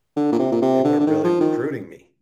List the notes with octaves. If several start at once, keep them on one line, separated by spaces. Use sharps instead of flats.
D3
A#2
C3
A#2
C3
D3
D3
D#3
F3
D#3